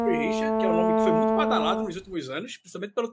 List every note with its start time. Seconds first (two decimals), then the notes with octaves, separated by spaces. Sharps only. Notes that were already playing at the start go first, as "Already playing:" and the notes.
Already playing: A#3
0.24 A3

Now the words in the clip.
Chris Richard, que é um nome que foi muito badalado nos últimos anos, principalmente pelo